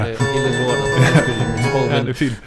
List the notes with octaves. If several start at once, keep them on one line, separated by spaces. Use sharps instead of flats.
C#3 A5
A5
D#2
A5
C#3 A5
A5
E3
A5
D#2 A5
D#2
F#5
C#3 G#5